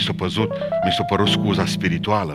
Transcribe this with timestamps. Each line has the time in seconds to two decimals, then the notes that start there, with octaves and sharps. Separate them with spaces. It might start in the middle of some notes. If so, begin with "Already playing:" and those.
Already playing: G2 E3 G3
0.40 A#4
0.51 C#5
0.61 D5
0.72 E5
0.82 F5
1.25 A2 E3 G3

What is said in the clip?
s-a păzut, mi s-a părut scuza spirituală,